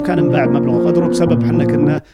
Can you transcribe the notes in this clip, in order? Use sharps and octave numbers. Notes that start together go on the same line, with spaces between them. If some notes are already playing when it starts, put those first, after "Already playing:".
Already playing: D4
F3
A#3
F3
B3
A#2
F3
D3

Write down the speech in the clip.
كان انباع بمبلغ قدره بسبب إحنا كنا